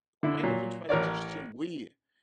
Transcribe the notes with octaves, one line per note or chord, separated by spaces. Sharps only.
D3 E4
A#2 F#3
A1 A#4 C#5 D5